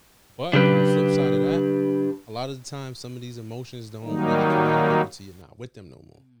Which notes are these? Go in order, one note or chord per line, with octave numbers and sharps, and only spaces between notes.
C#3 F#3 D4 G4 B4
D#3 F#3 G3 A#3 D#4